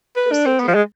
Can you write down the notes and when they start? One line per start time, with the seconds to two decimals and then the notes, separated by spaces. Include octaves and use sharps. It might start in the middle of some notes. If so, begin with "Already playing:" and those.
0.16 B4
0.32 D4
0.46 C4
0.60 B3
0.68 F3
0.75 G#3